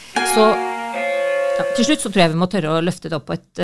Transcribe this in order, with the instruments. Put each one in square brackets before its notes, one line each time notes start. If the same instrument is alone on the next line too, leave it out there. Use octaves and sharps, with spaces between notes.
[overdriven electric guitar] A#3 [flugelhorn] F#4 [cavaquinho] G#5
[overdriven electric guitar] C5 F5 [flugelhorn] C#5